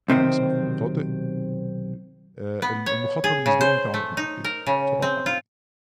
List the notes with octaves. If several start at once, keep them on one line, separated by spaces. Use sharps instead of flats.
B1 C3 D#3 C4
B3
C#5
G#4
C#3
C5
A3
D#4
A#4
C#3
C4
F4